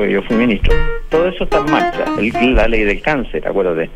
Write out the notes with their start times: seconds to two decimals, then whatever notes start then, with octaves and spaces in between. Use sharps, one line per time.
0.30 G3 C#4
0.70 D#3 A#4
1.12 G3 C#4
1.52 A#2 G#4
1.67 D#4
1.80 F4
1.93 F3 G#3 C4
2.06 D#4
2.34 C#3 F4